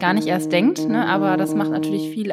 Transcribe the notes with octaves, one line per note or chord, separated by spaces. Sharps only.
D#3
D#3
D#3
E3
D#3
D#3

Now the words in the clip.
gar nicht erst denkt, ne? aber das macht natürlich viel